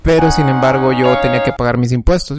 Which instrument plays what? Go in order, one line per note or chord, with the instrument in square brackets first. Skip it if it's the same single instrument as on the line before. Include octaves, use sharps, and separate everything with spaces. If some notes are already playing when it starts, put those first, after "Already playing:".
[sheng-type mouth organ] C#4 D#4 [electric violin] F#5 [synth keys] G#5
[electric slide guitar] C#5 [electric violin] F5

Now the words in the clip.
pero sin embargo yo tenía que pagar mis impuestos.